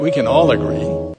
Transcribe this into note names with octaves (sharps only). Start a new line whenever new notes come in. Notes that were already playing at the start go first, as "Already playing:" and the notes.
Already playing: C#5
E2 D#3 G#3 D#4
C#5